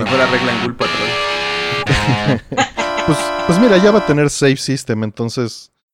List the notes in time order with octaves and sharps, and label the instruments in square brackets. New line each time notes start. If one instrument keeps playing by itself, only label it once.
[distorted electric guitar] G2 F#3
G#4 D5
G#2
[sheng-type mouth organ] D4 F4 E5 G5 B5